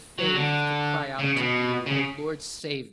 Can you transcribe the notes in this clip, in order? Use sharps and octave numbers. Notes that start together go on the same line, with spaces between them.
F#3
D3
C#3
B2
C#3